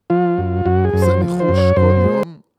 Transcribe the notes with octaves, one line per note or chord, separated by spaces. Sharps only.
F3 F4
F#2
F#2 F#4
G#4
F#2
C5
F3
C5
F#2
C#5
F#2 C5
G#3